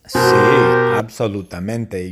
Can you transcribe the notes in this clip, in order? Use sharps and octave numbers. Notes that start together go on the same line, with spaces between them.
B2 F#4 G4 A#4 C5